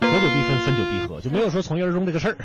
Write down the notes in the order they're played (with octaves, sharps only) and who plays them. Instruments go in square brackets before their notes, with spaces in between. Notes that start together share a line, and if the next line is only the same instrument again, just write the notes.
[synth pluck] A#3 B4 [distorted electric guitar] F4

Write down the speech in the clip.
合久必分，分久必合，就没有说从一而终这个事儿。